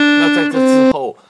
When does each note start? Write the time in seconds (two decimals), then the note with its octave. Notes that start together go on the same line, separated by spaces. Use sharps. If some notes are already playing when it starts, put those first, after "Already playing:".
Already playing: D4
0.53 C4